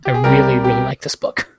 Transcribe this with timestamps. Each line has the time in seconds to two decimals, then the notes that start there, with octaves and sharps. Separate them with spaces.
0.05 G4
0.14 G#4
0.24 C2 C3 G3 G4 A#4
0.64 G4